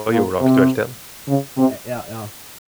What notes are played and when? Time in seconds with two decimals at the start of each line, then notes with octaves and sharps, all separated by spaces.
0.11 A#2
0.41 C3
1.27 C#3
1.56 C3